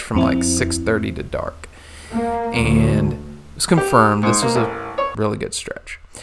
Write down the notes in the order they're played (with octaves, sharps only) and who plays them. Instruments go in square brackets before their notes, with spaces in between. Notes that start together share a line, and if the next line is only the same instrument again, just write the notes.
[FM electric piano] F2 C4 E4
[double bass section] A#3
D2
[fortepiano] G4
G#2
A#3
A1
C#5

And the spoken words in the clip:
from like 6:30 to dark, and it was confirmed this was a really good stretch.